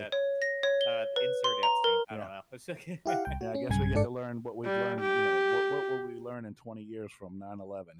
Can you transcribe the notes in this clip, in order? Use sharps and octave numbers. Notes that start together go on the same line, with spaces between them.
C#5
A#6
C#5
G7
B4
C6
A#5
A#4
E4 G4 F5 F#5
C2 G5
F#4
C#4
B1 G2 C#3 G#5 G#6
G1 G#2 D4 A4 D5 C#7
G3
G4